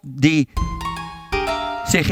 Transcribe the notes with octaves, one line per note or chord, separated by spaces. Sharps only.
E3 E4 C6
A#5 C#6
G#5
D4 G4 G#4 A#4
E5 F5 A#5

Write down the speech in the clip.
die zich